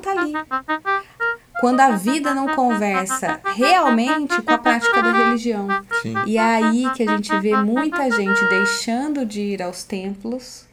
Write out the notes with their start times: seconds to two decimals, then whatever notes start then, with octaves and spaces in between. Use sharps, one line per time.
0.17 F4
0.34 D#4
0.51 C4
0.69 D#4
0.86 G4
1.21 A#4
1.55 F5
1.72 D#5
1.89 D#4
2.07 D#4
2.24 C4
2.47 D#4
2.70 D#4
2.94 C4
3.10 C4
3.27 D#4
3.45 G4
3.62 G4
3.85 D#4
4.08 D#4
4.31 F4
4.48 D#4
4.66 D#4
4.83 A#4
4.93 G4
5.02 F4
5.13 G4
5.69 G4
5.91 A#4
6.15 G4
6.38 F4
6.61 D#4
6.85 C4
7.07 D#4
7.30 D#4
7.53 C4
7.76 D#4
7.93 F4
8.11 A#4
8.28 A#4